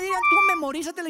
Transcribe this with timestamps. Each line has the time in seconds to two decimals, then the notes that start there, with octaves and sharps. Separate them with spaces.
0.10 C#6
0.16 A#5
0.23 D6